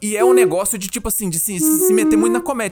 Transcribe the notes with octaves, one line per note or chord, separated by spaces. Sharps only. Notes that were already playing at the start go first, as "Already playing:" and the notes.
F#4
D#4
F#4
D#4
F4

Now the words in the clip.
e é um negócio de, tipo assim, de se, se, meter muito na comédia.